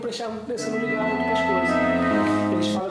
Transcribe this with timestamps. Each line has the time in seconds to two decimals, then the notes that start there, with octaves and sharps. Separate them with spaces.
0.58 D3 B3 E5
0.98 F2 A5
1.66 D#4
2.11 G#2